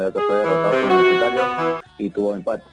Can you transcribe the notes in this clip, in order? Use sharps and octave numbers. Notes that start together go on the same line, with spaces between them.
G#4
E3
C3
F#4
B3
E3